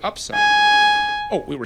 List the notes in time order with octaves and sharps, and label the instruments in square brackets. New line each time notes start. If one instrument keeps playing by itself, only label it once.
[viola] G#5